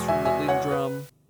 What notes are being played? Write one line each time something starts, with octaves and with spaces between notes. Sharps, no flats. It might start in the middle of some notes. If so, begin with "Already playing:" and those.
Already playing: E2 B2 G#3
E5 G#5
E5 G#5
C#5 F#5
B4